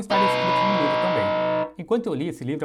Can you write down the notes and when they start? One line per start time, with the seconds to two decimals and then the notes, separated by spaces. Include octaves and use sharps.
0.10 D#4 B4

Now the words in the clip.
está descrito no livro também. Enquanto eu li esse livro,